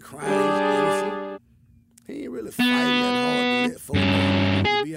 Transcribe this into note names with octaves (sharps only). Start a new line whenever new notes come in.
G3 D4 G#4
B3
G2 C#4
G#4